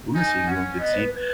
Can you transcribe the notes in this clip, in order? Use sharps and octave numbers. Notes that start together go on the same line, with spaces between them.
D#4 G#5
G#5
C#4 F#5
B3 D#5
B4
B4